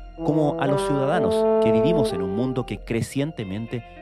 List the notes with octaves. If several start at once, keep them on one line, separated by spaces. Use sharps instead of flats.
E3
G3
A3
G4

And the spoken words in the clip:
como a los ciudadanos que vivimos en un mundo que crecientemente